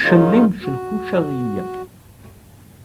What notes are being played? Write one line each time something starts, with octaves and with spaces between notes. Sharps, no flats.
D#3 F#3 G#3 C#4 D#4 F4
F#4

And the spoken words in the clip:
שלם של חוש הראייה.